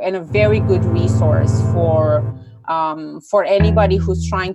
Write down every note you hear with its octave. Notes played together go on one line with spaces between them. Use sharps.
A1 F#2 A2 C3 E3
E2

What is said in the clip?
and a very good resource for um, for anybody who's trying